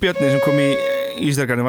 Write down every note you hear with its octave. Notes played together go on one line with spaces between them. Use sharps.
C#5